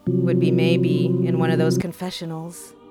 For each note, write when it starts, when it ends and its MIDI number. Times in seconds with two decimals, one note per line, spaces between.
0.07 1.81 48
0.07 1.81 53
0.07 1.81 54